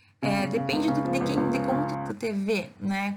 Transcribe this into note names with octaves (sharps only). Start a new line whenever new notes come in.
C#3
C#3
C#3
C#2
C#3
F3
C#2
C#2
C#3
C#3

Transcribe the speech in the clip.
É, depende do, de quem, de como tu, tu te vê, né?